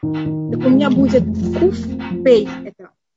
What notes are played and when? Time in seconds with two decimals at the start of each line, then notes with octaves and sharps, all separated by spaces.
0.03 D#3
0.25 D#3
0.49 A#2
0.72 G#3
0.95 F1
1.19 F1
1.41 F3
1.64 A#3
1.87 C4
2.10 F3
2.33 C4